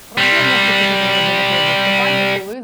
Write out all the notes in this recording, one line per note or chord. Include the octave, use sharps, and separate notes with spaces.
G3 C4